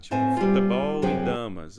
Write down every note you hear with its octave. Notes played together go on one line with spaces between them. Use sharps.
A2 A3 C4 C5 G#5
G3 F4
F#2 C3 F#3 G#4 C5 G5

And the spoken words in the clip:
Tipo, futebol e damas.